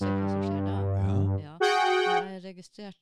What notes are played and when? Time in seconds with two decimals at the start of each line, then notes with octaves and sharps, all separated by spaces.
0.01 G2
1.60 F#4 G#4 F#5 G5